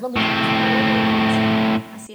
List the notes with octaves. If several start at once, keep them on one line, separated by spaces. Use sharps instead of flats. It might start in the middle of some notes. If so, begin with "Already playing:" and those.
A2 C4